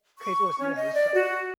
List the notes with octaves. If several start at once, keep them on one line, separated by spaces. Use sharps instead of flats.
C#6
C#4
D#5
D5
F#4